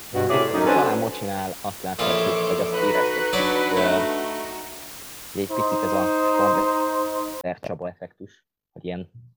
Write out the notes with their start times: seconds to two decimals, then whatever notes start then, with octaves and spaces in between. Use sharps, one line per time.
0.14 G2 B2 F#4
0.29 A2 C3 G#4 C#5 D5 E5
0.53 F#2 D#4
0.65 C#4 D4 F#4 A4 B4 C5
1.99 A#1 E3 F4 A4 C5 C#5 D6
2.73 D#4 F#4 B4
3.33 F#3 D4 C#5 D5
3.77 A3
5.50 D#4 C5